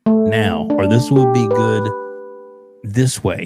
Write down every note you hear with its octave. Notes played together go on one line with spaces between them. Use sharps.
A3
D4
G4
B4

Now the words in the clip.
now, or this would be good this way.